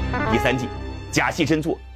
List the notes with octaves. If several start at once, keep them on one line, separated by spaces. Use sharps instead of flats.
B3
D4
A3
G#4